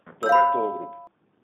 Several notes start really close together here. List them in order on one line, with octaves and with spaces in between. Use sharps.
E6 C#5 F5 B5